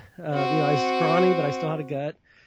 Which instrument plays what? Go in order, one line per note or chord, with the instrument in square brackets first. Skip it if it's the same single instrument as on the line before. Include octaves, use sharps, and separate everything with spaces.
[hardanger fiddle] C4 F#4